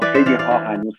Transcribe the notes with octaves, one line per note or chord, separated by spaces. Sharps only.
E3 B4 D5
C5 E5
E3 D5 F5
D5 F5
E3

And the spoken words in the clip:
خیلی ها هنوز